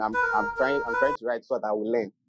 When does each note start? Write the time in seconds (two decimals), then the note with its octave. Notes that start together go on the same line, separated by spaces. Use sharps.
0.14 B4
0.22 A#4
0.57 A#4
0.87 A#4
0.93 B4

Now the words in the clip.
I'm, I'm trying, I'm trying to write so that I will learn